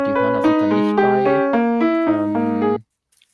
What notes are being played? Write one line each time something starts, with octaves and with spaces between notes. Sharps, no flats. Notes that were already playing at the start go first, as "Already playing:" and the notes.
Already playing: C#4
B4
D#4
G#3
G4
C#4
A#3
E4
D#4
A#3
G#4